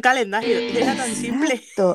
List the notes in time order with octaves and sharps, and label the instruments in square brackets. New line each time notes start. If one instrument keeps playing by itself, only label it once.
[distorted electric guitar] G2 D4 [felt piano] B3 A#4
[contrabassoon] C2
G1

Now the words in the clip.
calendario, era tan simple.